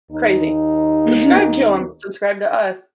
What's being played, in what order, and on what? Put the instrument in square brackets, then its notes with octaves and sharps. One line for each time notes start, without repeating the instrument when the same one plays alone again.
[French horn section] D#2 D#4